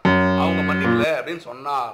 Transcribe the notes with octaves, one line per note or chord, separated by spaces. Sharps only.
F#2
A#2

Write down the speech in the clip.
அவங்க மன்னிக்கல அப்படின்னு சொன்னா